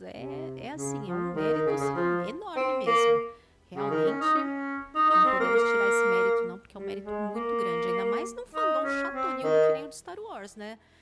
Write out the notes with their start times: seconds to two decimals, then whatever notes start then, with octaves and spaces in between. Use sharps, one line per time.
0.16 C3
0.76 C#3
1.06 F3
1.36 D#3
1.51 D#3
1.66 C#3
1.80 C#3
1.95 F3
2.56 C4
2.86 A#3
3.76 C#3
3.90 D#3
4.06 C#4
4.21 D#4
4.35 C#4
4.95 D#4
5.10 D#4
5.25 C4
5.40 A#3
5.55 A#3
6.75 G3
7.05 G#3
7.35 A#3
8.54 D#4
8.84 C#4
9.14 C4
9.44 D#3